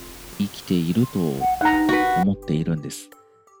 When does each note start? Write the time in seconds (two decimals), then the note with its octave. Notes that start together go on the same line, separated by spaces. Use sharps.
1.41 F#5
1.61 D#4 F#5 A#5
1.89 F#4 B4